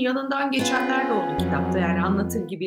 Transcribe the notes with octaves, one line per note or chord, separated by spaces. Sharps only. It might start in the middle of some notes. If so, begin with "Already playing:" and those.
B3 C#4 F4 G#4
F2 F#3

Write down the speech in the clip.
yanından geçenler de oldu kitapta. Yani anlatır gibi